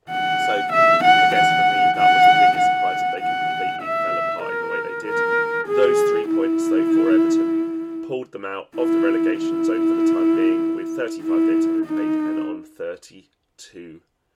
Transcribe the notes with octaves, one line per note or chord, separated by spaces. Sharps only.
F#5
E5
F#5
F#5
F#5
F#5
F#5
E5
A#4
A#4
G#4
E4
E4
E4
E4
D#4